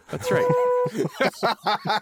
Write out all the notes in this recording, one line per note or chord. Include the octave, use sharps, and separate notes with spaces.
B4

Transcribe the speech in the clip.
That's right.